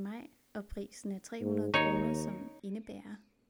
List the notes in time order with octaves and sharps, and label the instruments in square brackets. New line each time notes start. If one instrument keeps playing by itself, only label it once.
[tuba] G#2
[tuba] D#2 [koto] D#4 C#5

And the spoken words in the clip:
maj, og prisen er 300 kroner, som indebærer